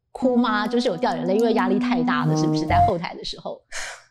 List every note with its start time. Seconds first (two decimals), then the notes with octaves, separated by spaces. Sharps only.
0.22 B3
2.22 D#3
2.69 F#1 F5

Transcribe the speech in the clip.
哭吗？就是有掉眼泪，因为压力太大了，是不是？在后台的时候，